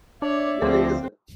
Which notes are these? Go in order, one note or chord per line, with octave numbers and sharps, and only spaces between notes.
D4 C#5 D5 E5
D2 F3 C4 G#4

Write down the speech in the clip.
Beleza,